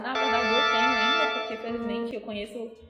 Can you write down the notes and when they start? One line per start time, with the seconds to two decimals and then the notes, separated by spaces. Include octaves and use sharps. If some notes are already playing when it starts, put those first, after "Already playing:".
0.15 A4 E5 F5 A5 D6
1.69 A#3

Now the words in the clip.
Na verdade eu tenho ainda, porque felizmente eu conheço